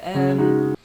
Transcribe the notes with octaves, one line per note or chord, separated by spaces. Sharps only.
C#3
G#3 D#4 F#4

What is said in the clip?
Ähm